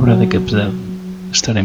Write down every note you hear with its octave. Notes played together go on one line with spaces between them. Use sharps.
F#3